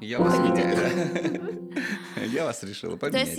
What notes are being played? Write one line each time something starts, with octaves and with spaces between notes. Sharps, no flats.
F3 F#3 C4 F4 A4 B4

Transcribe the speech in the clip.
Я вас Уходите. меняю, да. Я вас решила То есть, поменять.